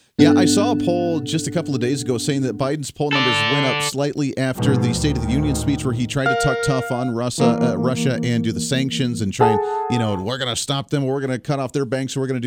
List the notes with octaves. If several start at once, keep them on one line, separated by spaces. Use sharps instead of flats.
G#2 B3 D4 A4 F#5 F#6
A4 D5
G#2 B2 F3
D2 A2 D#3
A#4 F5 F6
E3 A#3
G#4 A4 F#5 A5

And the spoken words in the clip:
Yeah, I saw a poll just a couple of days ago saying that Biden's poll numbers went up slightly after the State of the Union speech, where he tried to talk tough on Russia, uh, Russia, and do the sanctions and try and you know we're going to stop them, we're going to cut off their banks, we're going to